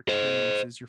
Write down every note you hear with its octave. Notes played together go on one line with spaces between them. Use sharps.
C5 D#5